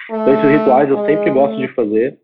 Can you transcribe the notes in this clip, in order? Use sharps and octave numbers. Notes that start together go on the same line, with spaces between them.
A3
G#3
A3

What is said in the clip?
Então, esses rituais eu sempre gosto de fazer.